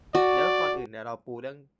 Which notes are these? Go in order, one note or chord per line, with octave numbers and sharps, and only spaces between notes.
F#4 D5 A5